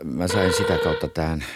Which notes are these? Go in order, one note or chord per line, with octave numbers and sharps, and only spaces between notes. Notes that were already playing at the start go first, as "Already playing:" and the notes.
A#4 B4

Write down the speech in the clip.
mä sain sitä kautta tähän